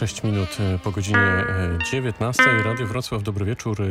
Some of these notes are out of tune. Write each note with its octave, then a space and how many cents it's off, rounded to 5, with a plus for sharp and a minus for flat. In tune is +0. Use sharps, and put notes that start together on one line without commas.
A#3 +40
A#5 -30
C4 -35